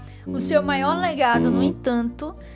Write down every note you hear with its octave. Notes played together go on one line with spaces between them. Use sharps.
F#2
E2
F#2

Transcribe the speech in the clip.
O seu maior legado, no entanto,